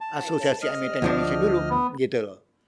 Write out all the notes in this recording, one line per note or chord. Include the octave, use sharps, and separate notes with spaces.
A5
D#5 F6
D2 F3 D4
B3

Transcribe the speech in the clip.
Asosiasi Emiten Indonesia dulu gitu loh